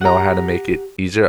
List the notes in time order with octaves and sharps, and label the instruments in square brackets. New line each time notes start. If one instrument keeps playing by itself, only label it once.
[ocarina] G4 [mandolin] F#5 A#5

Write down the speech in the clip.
know how to make it easier.